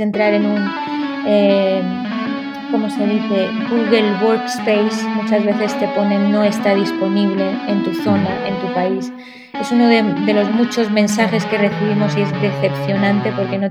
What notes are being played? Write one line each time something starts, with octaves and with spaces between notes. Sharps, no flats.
F#4
E4
C#4
F#4
E4
D4
D4
C#4
B3
G#3
A3
C#4
B3
A3
C#4
B3
D4
C#4
B3
G#3
A3
B3
C#4
A3
B3
E4
C#4
B3
E4
D4
E3
B3
C#4
D4
B3
G#3
G#3
F#3
E3
G#3
A3
E3
D3
C#3
B2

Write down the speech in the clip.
entrar en un eh, ¿cómo se dice? Google Workspace, muchas veces te ponen no está disponible en tu zona, en tu país. Es uno de, los muchos mensajes que recibimos y es decepcionante porque no